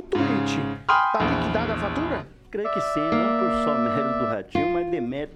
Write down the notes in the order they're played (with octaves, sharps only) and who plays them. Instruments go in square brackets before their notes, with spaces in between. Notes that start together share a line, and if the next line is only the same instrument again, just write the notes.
[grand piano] G#2 C#3
G5 G#5 B5 C6 D#6 F6
A#1 E2
[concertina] D5 E5
[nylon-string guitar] A#3
F4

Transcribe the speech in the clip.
tweet. Tá liquidada a fatura? Creio que sim, não por só mérito do Ratinho, mas demérito